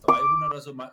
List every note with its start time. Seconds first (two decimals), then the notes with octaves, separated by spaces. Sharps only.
0.08 D6